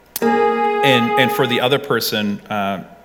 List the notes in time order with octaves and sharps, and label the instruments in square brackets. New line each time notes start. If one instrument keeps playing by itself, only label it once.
[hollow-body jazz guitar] A#3 [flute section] G#4